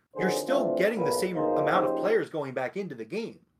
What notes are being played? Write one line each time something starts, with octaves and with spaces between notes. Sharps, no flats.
F2 D3 D#3 F#3 G#4 C5
E3 F3 A3 C4 D4 F4
B1 A#2 B4
B1 F3 A#3 D#4 G#4 C5
A#2 C#3 F3 D#4 G4 C5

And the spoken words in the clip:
you're still getting the same amount of players going back into the game.